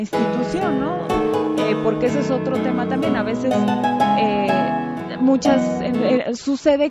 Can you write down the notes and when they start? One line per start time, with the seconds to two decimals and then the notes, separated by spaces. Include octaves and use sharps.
0.13 F#2 C#3 E3 G#3 G#4 B4
0.61 F#2 C#3 E3 G#3
1.09 D#2 D#3 A3 F#4 A4
1.33 G#4 B4
1.57 D#2 D#3 A3 B4 D#5
2.06 F#2 D#3 A3
2.54 F#2 D#3 A3
3.02 B2 G#3 B3 C#5 E5
3.51 B2 G#3 B3 D#5 F#5
3.68 F#5 A5
3.83 E5 G#5
4.00 E2 C#3 G#3 B3 E5 G#5
4.48 E2 C#3 G#3 B3 E5 G#5
4.97 F#2 E3 B3
5.45 F#2 E3 B3 D#5 F#5
5.93 D#3 A3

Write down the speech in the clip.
institución, ¿no? Eh, porque ese es otro tema también. A veces eh, muchas sucede